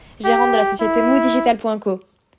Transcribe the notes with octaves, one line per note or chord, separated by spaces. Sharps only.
G4
E4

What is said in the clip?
gérante de la société moodigital.co.